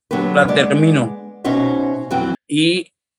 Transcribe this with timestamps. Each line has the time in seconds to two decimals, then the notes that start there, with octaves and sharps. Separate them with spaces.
0.11 D3 F#3 B3 G4 B4
0.48 G#3 B3 D5
1.44 B2 C#4 D#4 F#4 C5 E5
2.10 F2 E3 F#3 C4 F#4 G5